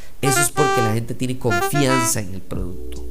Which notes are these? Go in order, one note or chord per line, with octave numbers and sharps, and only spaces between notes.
G4
F4
G4
F4
G4
F4
E4